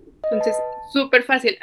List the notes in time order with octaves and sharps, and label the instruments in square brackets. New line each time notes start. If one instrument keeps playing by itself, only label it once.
[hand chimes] D#5
B4
A5